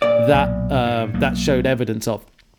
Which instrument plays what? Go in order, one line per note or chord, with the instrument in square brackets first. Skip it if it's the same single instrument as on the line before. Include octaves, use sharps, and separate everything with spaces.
[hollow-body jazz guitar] A#2 D5
[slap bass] B1
G#2
B1 A#3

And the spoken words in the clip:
that uh, that showed evidence of.